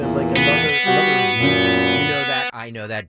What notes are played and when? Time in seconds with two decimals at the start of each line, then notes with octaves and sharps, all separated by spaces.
0.01 E2 A#2 E3
0.36 B3
0.86 G3 F#4
1.38 F#2 A#2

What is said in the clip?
as like another another loser. You know that. I know that.